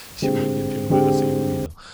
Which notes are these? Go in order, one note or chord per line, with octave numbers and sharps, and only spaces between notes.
D3 G#3 C4 G4
D3 G#3 C4 G4